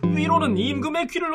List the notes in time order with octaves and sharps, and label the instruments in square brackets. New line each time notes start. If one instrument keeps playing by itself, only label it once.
[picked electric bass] G2 [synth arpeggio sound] F3